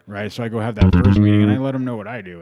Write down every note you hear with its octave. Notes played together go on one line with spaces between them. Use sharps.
F#2
F2
G2
G#2